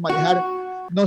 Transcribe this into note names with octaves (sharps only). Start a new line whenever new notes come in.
F#4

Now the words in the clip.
manejar, no